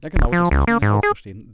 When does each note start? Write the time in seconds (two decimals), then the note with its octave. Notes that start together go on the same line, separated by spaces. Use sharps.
0.16 D1
0.33 F3
0.51 C#2
0.67 A#3
0.82 G#2
1.03 G#4